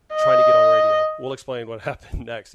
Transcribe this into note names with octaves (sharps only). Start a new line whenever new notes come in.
D#5